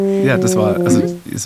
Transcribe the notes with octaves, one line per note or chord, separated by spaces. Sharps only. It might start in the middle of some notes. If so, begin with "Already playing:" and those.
Already playing: G3
F#3
F3